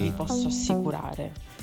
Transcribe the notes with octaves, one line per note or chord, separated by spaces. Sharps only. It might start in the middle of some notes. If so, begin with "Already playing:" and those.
Already playing: G3
B3
F#3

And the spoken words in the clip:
Vi posso assicurare.